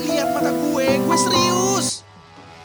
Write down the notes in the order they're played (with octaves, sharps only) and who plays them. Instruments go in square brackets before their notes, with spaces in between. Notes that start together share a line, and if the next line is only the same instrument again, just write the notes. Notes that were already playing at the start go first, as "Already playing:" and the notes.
Already playing: [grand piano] E3 B3
E5
F5
E3 B3
B2 G3 C4
B5
B2 G3 C4 C6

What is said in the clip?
Lihat mata gue, gue serius.